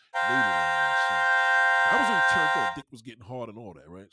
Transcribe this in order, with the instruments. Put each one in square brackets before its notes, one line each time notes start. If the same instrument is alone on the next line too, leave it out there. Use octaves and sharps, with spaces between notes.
[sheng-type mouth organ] C5 F5 G5 A#5